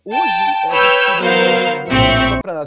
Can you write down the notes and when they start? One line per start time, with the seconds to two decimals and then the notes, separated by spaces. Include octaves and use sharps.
0.13 G5 A5
0.72 B4 C#5 G5 E6 F6
1.21 F#3 B3 A#4 C5 F5
1.89 A#1 A2 C4 E5 C#6 C#7